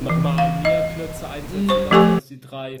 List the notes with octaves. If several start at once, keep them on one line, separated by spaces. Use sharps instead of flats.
E3
F5
D#5
C5 C#6
F3 A3 G4 A4 G#5 C#6